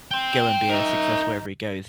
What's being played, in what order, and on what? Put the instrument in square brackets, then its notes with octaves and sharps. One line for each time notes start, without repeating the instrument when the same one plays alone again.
[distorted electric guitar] G5 C6
[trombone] D#4 [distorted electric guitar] A#4 E5